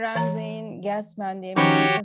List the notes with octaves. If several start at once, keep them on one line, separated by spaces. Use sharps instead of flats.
E3 C#5 A#5
D#3 F3 C#4 D#4 F#4 G4 C#5